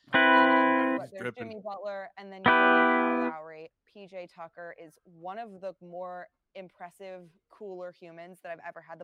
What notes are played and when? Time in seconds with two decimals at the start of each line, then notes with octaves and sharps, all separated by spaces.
0.14 C4 E4 B4
2.46 B3 E4 G4 B4